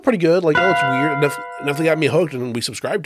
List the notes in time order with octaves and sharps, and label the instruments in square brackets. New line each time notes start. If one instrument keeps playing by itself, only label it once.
[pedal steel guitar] B4 F5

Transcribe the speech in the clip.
pretty good. Like oh it's weird enough enough they got me hooked, and we subscribed